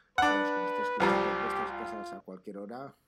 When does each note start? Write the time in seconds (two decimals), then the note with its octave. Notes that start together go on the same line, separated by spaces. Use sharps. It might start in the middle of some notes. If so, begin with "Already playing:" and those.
0.18 D4 B4 F#5
1.00 C2 F3 G3 G4
1.70 F4